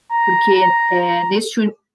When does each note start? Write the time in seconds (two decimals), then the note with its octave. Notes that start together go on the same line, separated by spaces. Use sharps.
0.11 A#5
0.55 A#5
1.00 A#5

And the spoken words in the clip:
porque é neste